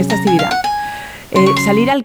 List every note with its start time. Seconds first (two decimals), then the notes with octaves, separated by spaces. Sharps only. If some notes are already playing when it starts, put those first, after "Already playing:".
Already playing: C3 F#3 C#4 G#4
0.10 A#5
0.27 G#5
0.39 F5
0.51 F#5
0.64 G#5
1.36 C#3 F#3 C#4 C6
1.46 C#6
1.56 C6